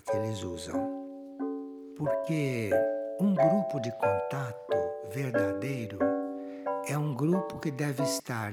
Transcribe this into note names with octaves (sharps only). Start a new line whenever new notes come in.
A4 C#5 G5 B5
C#4 F#4 C#5 G5
C#4 F#4 A4
G4 C#5 E5 B5
D4 A4 C#5 E5 G5
F#4 C#5 E5 G5
B4 D5 F#5 A5
F#4 A4 D5 G5
D4 G4 B4 D5
C#4 G4 B4 D5 F#5
B4 D5 G5 B5
E4 A4 D5 G5 C#6
C#4 G4 B4 E5 B5